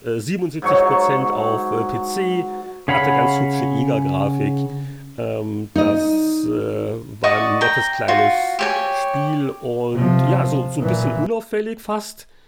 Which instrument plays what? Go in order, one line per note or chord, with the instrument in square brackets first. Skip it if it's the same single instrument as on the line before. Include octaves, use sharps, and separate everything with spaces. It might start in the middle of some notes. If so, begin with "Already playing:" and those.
[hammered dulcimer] G#2 F#3 C#6
[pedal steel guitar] C#3 C#5 F5 F#5 B5
[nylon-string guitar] D#4 D#5
[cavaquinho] F#4 D5 D#5 C#6
G5 A#5
F4 F#4
G4 C#5 G#5
[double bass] C3 F3
A#2 E3